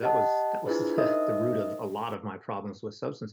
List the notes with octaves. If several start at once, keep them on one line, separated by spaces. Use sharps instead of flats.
G4 D#5 F#5 A5
D4 E4 F4 G#4 B4 C5
D#4 A#4 C5 D#5 E5 D#6